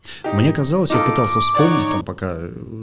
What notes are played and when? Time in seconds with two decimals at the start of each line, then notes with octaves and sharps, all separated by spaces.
0.24 D#4 G4
0.90 D#4 F4 A4 D6
1.55 D#4 C#5 D5 F#5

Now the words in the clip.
Мне казалось, я пытался вспомнить, там, пока э,